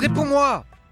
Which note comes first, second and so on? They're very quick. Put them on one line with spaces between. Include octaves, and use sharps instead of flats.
A3 A#2 E3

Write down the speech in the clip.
réponds-moi